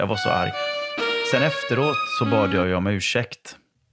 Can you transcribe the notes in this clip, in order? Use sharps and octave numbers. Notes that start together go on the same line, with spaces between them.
F#5
D5
A#4
C#5
D#6
C#4